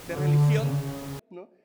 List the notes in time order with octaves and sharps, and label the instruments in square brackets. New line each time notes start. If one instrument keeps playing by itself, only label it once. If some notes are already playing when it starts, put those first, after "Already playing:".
[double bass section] D3
C#3